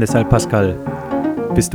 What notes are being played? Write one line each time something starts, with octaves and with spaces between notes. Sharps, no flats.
D#2 C#4
F3
C#3
D#2
C#4 F4
D#4
G#1 A#3
F3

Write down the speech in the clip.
deshalb, Pascal, bist